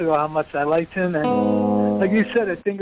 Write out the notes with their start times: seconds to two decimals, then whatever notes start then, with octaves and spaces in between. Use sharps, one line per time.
1.24 G#2 B3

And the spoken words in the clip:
ago how much I liked him. And like you said, I think